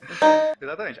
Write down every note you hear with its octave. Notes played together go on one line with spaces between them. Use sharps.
D#4